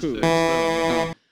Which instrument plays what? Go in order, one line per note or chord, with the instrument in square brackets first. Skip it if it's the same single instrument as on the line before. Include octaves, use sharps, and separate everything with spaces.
[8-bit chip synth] E3